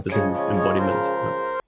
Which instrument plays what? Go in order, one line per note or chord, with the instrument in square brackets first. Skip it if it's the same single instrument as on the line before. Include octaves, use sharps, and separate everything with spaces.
[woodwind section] C#3 F3 G#3 C#5 D#5
C#5 D#5
C#5 D#5
A#4 C5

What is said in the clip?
ein bisschen Embodiment. Ja.